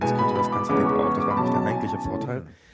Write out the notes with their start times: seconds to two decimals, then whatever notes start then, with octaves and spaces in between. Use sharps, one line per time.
0.01 B2 G#3 B3 G#5
0.19 B5
0.35 B5
0.52 D6
0.69 E2 C#3 G#3 B3 D6
0.86 C#6
1.03 C#6
1.20 D6
1.30 B5
1.37 B2 F#3 C#4 A5
1.54 A5
1.70 G#5
1.88 A5
2.04 E3 A3 C#4